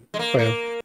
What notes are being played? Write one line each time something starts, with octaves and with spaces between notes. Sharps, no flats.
G#3
A#3
A#3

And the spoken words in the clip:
Rafael.